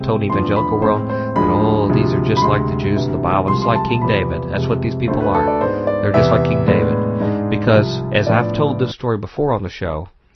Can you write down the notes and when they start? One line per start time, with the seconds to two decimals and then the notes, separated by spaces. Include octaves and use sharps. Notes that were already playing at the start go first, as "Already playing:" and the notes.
Already playing: C2 C3 G#3 C4
0.30 E2 D3 F3 A3 C6
0.56 B5
0.82 A2 G#3 C4 C5
1.10 C5
1.36 D2 D3 F3 G#3 B5
1.89 D2 C3 F3 G#3
2.37 B5
2.42 D2 C3 G#3 C6
2.95 D2 C3 E3
3.48 C2 C3 F3 G#3 C6
3.62 C6
3.75 A5
3.88 A5
4.01 E2 C3 F3 B5
4.54 F2 C3 G#3
5.08 D2 D3 A3 C5
5.21 B4
5.34 A4
5.48 D5
5.61 G#2 G#3 B3 D4 C5
5.87 D5
6.14 E2 C3 E3 E5
6.67 A2 G#3 B3 D4
7.20 G#2 G#3 D4
7.73 C2 C3 F3
8.26 A2 F3 B3 D4 D5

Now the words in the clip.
told in the evangelical world that oh, these are just like the Jews of the Bible, just like King David. That's what these people are. They're just like King David. Because as I've told this story before on the show,